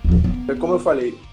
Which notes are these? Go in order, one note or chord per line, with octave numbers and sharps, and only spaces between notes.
D#1 F3
B3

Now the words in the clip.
É como eu falei,